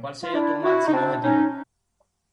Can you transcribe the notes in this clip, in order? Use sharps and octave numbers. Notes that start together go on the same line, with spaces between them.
F4
D4 E4
E4 F#4
D#4
C4 D4
C#4 D#4